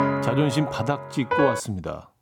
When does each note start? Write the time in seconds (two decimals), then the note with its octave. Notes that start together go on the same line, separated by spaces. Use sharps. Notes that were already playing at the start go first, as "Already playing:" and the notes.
Already playing: F#2 C#3 G#3 C#4 B5
1.31 B4
1.39 C#5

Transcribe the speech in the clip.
자존심 바닥 찍고 왔습니다.